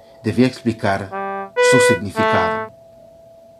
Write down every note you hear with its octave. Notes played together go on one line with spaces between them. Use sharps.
G3
B4
A3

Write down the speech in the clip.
debía explicar su significado.